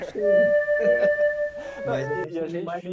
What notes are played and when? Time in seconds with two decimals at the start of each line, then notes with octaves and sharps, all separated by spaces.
0.20 D5
1.62 C#5
1.98 A4